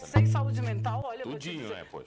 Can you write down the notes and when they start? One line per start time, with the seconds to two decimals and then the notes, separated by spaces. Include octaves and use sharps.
0.16 A2